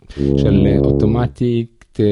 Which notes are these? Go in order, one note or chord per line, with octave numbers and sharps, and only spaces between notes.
C#2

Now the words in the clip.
של אוטומטית